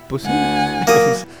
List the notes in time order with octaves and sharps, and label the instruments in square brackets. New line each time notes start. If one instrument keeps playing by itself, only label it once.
[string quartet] D2 F#5 G#5
[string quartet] F#3 [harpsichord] A#3 D#6